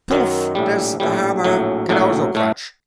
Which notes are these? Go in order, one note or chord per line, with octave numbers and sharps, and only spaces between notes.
F#2 D#3 F#3
A#1 A2 G3
A#1 A2 G3
A#1 A2 F#3
A#1 A2 F#3
A2 A3